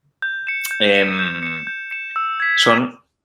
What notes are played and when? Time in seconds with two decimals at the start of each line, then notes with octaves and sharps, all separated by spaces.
0.22 G6
0.47 C#7 E7
0.71 G6
0.95 C#7 E7
1.19 G6
1.43 C#7 E7
1.67 G6
1.91 C#7 E7
2.16 E6
2.40 G#6 B6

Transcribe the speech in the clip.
eh, són